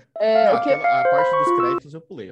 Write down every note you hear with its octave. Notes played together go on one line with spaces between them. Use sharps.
E5
F5
D6
C#7
F5
C5
B5
C#6
F4
E6